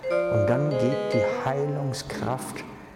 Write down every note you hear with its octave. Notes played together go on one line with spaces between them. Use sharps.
C5
F3 D5
G#3 C5
B4
C5
B3
C4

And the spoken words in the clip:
und dann geht die Heilungskraft